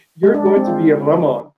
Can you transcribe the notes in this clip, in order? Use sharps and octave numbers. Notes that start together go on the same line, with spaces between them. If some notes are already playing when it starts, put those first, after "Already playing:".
G#3
D4
G#3
C4
F4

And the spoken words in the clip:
You're going to be Ramon.